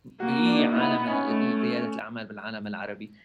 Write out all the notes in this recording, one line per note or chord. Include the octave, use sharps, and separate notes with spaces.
A#3 F#4
D4
D#4
B3 E4
D#4
C#4
A3